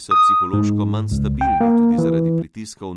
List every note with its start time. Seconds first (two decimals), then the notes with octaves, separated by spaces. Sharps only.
0.11 D#6
0.53 G#2
1.12 C#2
1.41 G5
1.61 A#3
1.98 E3